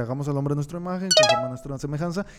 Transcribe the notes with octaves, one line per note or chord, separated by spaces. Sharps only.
F#6
D#5
G#5
E5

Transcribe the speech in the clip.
hagamos al hombre nuestra imagen, conforme a nuestra semejanza,